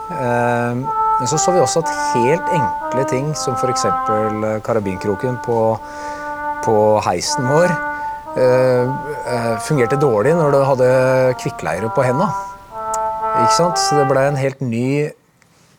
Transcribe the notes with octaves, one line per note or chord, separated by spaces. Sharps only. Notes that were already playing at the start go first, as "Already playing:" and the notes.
Already playing: A4
A4
G4
D4
D4
D#4
C4
D4
D4
D4
D#4
D4
A#3
C4
A#3
D4
A#3
G3
A3
A3
G4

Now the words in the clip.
Eh, men så så vi også at helt enkle ting som f.eks. karabinkroken på, på heisen vår fungerte dårlig når du hadde kvikkleire på henda. Så det ble en helt ny